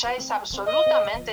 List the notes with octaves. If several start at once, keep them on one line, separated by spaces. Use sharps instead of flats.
D#5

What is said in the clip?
ya es absolutamente